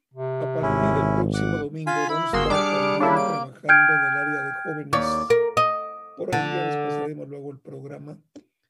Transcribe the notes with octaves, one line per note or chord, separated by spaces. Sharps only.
C3
G#1 C#4 E4
F#5 D6
F4 F5 G#5 B6
E4 B5
G1 A#3 F#4 G#4 C6 E6
G3 D4 D6 F6 C#7
C#3 A#3 D4 E4
D7
G5 F6 G6 G#6 D7
D#2 C#5 D5
A#4
D#5
D3